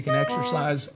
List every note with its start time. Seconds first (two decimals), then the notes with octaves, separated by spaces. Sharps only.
0.08 D#5
0.29 B3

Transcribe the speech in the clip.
can exercise